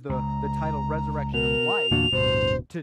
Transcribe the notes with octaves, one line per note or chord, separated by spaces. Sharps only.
C#2 A#5
B2 A#4 F7
E2 A#2 D3 A#3 D4 F#4
D1 G2 B2 C5